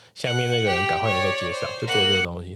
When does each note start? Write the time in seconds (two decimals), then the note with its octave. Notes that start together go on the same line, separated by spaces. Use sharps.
0.24 F#5
0.67 G4 G5
1.05 C#5 D5
1.52 C5
1.87 A#3 F#5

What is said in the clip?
下面那个人赶快能够接上，就做这个东西。